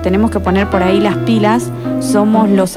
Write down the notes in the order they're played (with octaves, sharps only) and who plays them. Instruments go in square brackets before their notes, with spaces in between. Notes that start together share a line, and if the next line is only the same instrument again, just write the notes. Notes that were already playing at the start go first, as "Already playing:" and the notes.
Already playing: [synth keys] E2 [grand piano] E4
[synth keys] G3
E2
[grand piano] G4
[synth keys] B2 [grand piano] F#4
[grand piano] F4
[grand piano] E4 [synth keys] F4
[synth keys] B2
F4
B2
[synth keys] C4 [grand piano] D#4
[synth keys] C4
[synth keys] G3 [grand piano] D#4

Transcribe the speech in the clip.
tenemos que poner por ahí las pilas somos los